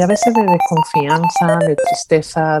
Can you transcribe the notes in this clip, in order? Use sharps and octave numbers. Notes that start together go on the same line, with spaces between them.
D#5
F5
A5
A5
G5
A#5
A5
A#5
A5
G5
D#5
D5
C5
F5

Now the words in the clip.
a veces de desconfianza, de tristeza,